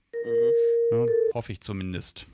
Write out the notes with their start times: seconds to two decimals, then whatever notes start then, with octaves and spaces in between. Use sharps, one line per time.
0.14 A#4
1.08 A4